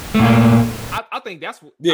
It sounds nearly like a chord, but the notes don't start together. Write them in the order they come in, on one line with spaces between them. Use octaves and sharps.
A3 A#2 A#3